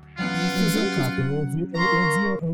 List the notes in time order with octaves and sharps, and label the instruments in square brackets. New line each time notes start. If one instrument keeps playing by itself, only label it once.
[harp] F#3 B3 C#4 [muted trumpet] F4 [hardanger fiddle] F#5
[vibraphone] A#4 C#6 [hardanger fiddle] F5 C6 [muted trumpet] A#5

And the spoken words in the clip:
E se eu você vi a capa, eu ouvi, eu, eu, vi, eu